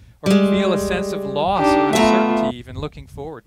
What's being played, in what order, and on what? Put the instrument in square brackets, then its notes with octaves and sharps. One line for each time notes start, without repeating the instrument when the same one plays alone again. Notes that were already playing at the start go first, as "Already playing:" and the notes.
[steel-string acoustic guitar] G3 G#3
[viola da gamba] D4 D#4 G4
[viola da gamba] A3 B3 F4 [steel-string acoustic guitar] E5 F5 A#5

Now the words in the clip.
or feel a sense of loss or uncertainty even looking forward.